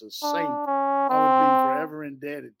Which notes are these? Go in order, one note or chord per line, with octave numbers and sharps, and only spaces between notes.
D4
C#4
C4